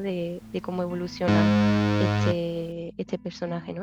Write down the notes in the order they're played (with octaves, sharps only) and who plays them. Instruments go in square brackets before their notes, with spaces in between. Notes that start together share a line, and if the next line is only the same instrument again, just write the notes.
[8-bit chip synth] G#2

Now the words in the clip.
De, cómo evoluciona este, este personaje, ¿no?